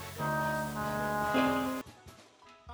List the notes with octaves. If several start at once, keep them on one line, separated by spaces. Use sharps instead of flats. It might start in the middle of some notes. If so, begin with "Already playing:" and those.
D2 D#4
G#3
C4 G#4 D5